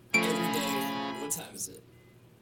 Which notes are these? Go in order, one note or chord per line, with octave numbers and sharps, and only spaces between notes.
C#3 F3 A3 G#5 B5 D7